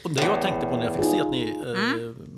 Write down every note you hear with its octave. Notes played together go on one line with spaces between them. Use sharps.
E2 A2
D#4 F4 G#4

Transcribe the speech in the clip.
Och- det jag tänkte på när jag fick se att ni eh, Mm.